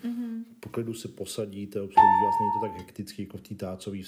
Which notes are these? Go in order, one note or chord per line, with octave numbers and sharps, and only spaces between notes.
A5 A#5